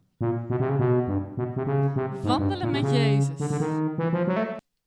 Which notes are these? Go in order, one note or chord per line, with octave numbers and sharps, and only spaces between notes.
A#2
B2
C3
C#3
B2
G2
B2
C3
C#3
C3
G#2
G2
A#2
C3
C#3
D3
D3
D#3
E3
F3
F#3
A3